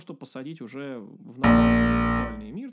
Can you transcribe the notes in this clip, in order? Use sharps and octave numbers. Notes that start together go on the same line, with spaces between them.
A#1